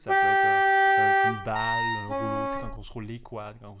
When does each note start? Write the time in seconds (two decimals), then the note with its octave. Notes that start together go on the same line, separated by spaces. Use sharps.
0.09 G4
1.55 A#5
2.10 C#4